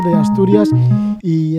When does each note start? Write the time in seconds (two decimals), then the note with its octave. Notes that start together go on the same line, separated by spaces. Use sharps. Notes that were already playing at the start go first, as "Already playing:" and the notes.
Already playing: A#5
0.13 G#3
0.32 B1
0.52 D#4
0.72 B2
0.91 G#3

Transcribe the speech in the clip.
de Asturias, y